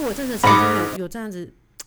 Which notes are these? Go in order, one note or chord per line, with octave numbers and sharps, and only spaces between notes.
G#2 C#5 D#5 B5 D6 C#7